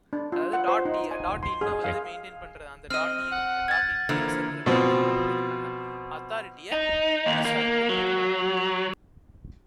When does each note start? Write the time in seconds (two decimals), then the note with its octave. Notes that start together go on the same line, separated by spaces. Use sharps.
0.13 D4
0.32 F4
0.53 F#5
0.68 C5
0.85 D#4
1.11 G#5
1.43 C6
1.61 G#4
1.84 F5
2.90 C4 D#5 F6 D#7
3.32 F#5
3.68 G#6 A6
4.09 D3 E3 F3 A#3 E6
4.66 B2 F3 C4
6.72 D#4
7.26 D#2
7.45 A#3
7.89 F#3